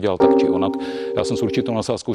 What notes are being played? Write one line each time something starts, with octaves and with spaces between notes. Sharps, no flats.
C4 C#4 G4 A#4